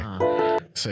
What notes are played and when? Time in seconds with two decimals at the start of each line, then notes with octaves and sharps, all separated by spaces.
0.20 A3 D4 F4 B4
0.39 A4